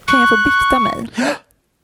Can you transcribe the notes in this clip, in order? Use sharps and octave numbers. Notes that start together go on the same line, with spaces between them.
C#6 F#6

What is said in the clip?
Kan jag få bikta mig?